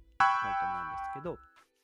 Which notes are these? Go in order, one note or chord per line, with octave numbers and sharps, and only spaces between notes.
G5 B5 C#6 E6 F#6 G#6